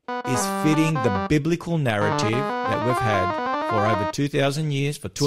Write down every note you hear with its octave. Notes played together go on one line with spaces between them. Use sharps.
B3
B3
G#3
G3
D4
C4
B3
G3
D#3
D3
G#3
G#3
B3
C4
D4
D#4
F4
G4
F4
D#4
B3
C4
D4
D#4
F4
G4
F4
D#4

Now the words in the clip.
is fitting the biblical narrative that we've had for over two thousand years, for two